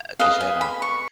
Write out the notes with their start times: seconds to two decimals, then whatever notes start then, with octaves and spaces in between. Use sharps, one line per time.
0.19 G#4 B4 D#5 F5
0.40 G#5
0.61 B5
0.82 C#6